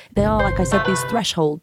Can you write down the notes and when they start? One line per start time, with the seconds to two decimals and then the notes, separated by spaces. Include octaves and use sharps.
0.16 G1 C2
0.39 C5
0.60 C3
0.72 A3 F4
0.85 B4